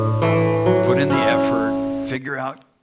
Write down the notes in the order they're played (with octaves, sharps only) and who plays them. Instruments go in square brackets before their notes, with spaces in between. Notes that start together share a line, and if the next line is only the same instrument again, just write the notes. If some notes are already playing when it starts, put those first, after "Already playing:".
Already playing: [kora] A2 [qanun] D4
[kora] E3 A3
F#3
C#4 E4